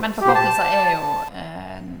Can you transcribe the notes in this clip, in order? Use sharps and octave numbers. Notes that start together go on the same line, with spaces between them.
G4
C5
A5